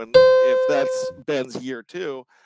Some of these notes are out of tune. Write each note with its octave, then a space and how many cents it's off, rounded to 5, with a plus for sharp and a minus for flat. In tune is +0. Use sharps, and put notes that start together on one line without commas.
C5 -25